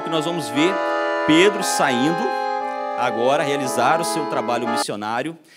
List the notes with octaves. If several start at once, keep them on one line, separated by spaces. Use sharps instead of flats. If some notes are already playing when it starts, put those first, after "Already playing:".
Already playing: D4 F4 A4 E5 G#5
E4 G#4 B4 D5 F5
C4 G#4 C5 G#5
C4 G#4 D5
A3 E4 G#4
D4 G#4 D5 F5 G#5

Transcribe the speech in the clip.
que nós vamos ver Pedro saindo agora realizar o seu trabalho missionário